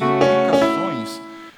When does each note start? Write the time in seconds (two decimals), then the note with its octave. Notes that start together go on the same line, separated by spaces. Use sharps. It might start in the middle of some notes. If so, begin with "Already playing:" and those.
Already playing: C#3 A3 F#4
0.21 C#4
0.53 C#4
0.62 E4